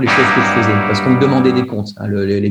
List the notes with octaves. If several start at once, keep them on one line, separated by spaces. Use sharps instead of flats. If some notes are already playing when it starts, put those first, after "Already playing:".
G2 F#3 G3 A#3 D#4 E4